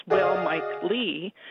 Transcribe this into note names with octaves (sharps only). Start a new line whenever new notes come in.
F#4 G#4 D5 D#5 F5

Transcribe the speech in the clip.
Will Mike Lee,